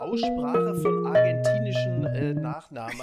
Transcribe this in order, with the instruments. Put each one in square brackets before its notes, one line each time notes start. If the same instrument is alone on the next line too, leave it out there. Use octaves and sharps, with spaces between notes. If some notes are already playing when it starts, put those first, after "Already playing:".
Already playing: [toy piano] A#4
[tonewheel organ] A#3
[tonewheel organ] B3 [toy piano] F5
[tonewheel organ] F3 [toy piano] A#4
[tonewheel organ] D#3
[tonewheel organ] F3 [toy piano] G#4
[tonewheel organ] B2 [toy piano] D#5
[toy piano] D#5
D#5
[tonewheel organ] D3
[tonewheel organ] B2 [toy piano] D5
[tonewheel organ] D3
[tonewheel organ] D#3 [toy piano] D5